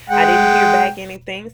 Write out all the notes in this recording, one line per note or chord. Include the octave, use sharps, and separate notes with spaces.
G#3 F#5 G5